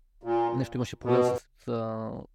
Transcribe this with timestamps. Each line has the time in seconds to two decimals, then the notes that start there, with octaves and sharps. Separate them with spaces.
0.24 A#2
1.04 B2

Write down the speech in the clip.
нещо имаше проблем с а,